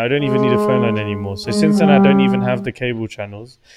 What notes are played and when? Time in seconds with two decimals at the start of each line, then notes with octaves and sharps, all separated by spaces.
0.20 G#3
1.45 G#3
1.77 G3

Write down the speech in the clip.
I don't even need a phone line anymore. So since then, I don't even have the cable channels.